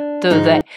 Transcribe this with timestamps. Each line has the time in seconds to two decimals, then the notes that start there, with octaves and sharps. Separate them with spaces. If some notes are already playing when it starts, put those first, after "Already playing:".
Already playing: D4
0.30 G#2 F3 G#3 D#4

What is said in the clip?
对不对？